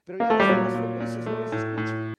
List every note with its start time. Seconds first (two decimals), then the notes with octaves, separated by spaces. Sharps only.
0.20 A#3
0.30 A3
0.40 G3
0.49 A#2 F#3
0.74 A#2
1.00 A#2
1.26 A3
1.52 A2
1.78 A2